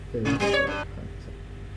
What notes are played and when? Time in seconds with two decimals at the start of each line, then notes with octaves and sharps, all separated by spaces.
0.25 C3
0.40 G3
0.53 C#5
0.67 G2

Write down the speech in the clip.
这个就想过来看一下。